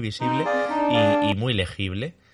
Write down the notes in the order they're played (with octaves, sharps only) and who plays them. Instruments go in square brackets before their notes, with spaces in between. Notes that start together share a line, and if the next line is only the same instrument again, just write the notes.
[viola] C4 [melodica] D#4
[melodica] G#4 D5 F5
[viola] D4 [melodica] D#4
[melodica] G#4 D5 F5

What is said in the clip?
visible y, y muy legible